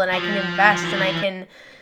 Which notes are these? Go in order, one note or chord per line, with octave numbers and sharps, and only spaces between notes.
F#3
F3
F3
E3
F3
E3